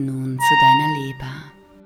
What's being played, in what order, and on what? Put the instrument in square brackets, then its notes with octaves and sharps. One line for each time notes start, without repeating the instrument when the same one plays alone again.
[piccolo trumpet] A#5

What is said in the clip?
nun zu deiner Leber.